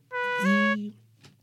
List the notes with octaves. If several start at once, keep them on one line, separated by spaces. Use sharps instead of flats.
B4
C#5